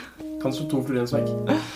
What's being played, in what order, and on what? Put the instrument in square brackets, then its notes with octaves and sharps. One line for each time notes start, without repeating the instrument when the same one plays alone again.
[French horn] D#4
[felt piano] A#2 D5 [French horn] G#3